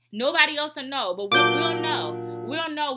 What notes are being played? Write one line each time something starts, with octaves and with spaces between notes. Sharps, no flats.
A#2 F#3 D4 D6 G6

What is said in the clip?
Nobody else will know, but we'll, we'll know. We'll know.